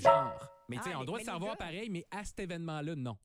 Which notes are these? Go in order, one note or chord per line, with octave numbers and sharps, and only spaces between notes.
C#5 E5 A#5 E6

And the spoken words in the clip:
Genre. Mais tu sais, Ah, on les- doit les savoir pareil, mais à cet événement-là, non.